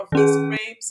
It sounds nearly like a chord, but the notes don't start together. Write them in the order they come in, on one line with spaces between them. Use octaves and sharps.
D#3 C#4 G#4